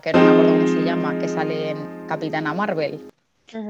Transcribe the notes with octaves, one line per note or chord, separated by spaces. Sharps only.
F3 G#3 C4 D#4